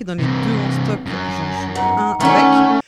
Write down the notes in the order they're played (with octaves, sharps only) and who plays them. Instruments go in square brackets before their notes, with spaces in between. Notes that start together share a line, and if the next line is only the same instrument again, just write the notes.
[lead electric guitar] C3 E3
F#2
[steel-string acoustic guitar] G#2 [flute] F#5
[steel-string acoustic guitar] D3 D#3 [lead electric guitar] A3 [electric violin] C#4 [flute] F#5